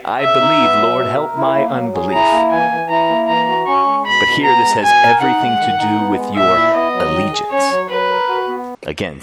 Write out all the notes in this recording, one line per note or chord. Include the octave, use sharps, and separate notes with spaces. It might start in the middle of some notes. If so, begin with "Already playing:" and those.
C#3 E5
D#4
B3
F#3
B2
A#4
E4
A#3
F#3
G#4
E4 A#5
A#3
E3 G#5
E3
E4 A#5
A#3
E3 A#5
F#4
C#4 C#6
G#3
B2 B5
B2
B3 A#5
G#3
B2 G#5
A#4
D#4 F#5
G#3
D#3
D#4
B3
G#3
A#2 E5
E4
B3 D#5
F#3
D#3
G#4
C#4 C#5
F#3
F#3 B4
A#4
F#4
B3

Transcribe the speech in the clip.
I believe, Lord, help my unbelief. But here this has everything to do with your allegiance. Again,